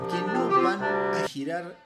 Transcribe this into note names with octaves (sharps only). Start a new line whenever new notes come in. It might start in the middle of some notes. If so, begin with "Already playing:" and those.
Already playing: C2 C3 F3
D4 G4
D4
C4 F4
G4
C4 F4
D2 C3 G3 D4